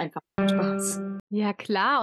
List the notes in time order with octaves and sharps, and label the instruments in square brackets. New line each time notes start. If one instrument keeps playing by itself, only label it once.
[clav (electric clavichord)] G3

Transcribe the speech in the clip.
einfach Spaß. Ja, klar.